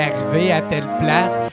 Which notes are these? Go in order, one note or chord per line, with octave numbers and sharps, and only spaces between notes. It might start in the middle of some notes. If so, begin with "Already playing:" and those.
Already playing: G#2 G#3 D5
A#2 A#3 F5